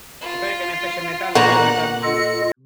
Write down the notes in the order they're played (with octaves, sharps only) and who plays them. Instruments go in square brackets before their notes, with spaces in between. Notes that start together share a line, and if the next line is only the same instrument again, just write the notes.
[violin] F4
[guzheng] A#2 F#4 A#5 [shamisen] D3 B3 [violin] F#5 F#6
[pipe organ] F4 A4 D#5 [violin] C#7